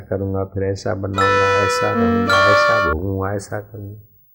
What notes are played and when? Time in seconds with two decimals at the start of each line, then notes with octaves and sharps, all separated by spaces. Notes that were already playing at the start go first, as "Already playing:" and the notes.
1.18 B4 E6 A6
1.94 A#3
2.30 D5 C#6 F6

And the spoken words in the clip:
करूँगा फिर ऐसा बनाऊँगा ऐसा रहूँगा ऐसा भोगूँगा ऐसा करूँगा।